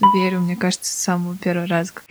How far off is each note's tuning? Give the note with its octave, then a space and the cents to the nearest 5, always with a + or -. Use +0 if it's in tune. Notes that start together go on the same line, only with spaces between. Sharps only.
B5 +0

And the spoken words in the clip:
верю. Мне кажется, с самого первого раза, как